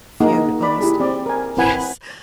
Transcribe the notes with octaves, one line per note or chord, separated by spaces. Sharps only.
A#3 D#4 G#4 F#5
D5 B5
E4 G4 G#4 B5
C4 D5
A#4 G#5
C4 E4 B4 F#5 G#5 B5